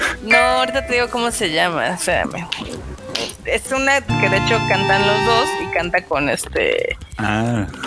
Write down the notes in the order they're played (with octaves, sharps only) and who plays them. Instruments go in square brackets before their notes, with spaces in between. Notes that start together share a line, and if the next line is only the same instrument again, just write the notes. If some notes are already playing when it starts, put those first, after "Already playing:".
[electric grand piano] E5 A6 C7 D7
[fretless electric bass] A#2 D3 [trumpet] F4 [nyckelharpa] A5
[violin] G4 [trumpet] A#5